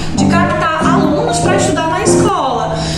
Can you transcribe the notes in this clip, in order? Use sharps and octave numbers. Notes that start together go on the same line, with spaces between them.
G2 D3 G3 G5
F5
D5
D#5
D#5
F2 D#3 G3 C4 F5
D#5
D5
F5
A2 F3 A3 C4 D#5
D5
D#5
A#2 F3 C4 D#4